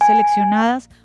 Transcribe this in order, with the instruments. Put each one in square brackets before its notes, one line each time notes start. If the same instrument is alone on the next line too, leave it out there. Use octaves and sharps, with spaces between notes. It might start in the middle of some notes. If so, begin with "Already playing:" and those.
[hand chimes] G#5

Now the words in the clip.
seleccionadas,